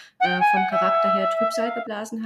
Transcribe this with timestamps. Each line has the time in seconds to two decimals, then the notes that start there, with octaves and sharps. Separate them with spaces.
0.20 F#5
0.25 G5
0.40 G#5
0.56 F#5
0.71 E5
1.52 E5
1.65 F5